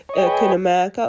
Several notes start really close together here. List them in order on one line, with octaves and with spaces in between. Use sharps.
C#5 D#5 G5 G#4 B4